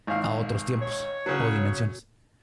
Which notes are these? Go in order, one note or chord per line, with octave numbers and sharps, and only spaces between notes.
G#1 F5
C#5
C#3 F#3